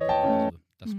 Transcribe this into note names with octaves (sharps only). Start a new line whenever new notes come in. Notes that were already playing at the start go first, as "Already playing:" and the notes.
Already playing: E3 C#5 D#5
G5 A5
A3 C#4